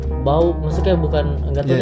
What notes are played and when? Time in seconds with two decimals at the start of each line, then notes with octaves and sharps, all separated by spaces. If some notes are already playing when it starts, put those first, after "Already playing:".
Already playing: C#2 C3
0.11 D#3
0.40 D#3
0.70 D2 C3 E3
0.91 E3
1.12 E3